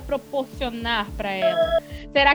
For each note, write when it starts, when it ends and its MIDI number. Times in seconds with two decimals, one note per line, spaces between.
1.42 1.78 76
1.42 1.78 92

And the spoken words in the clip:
proporcionar para ela? Será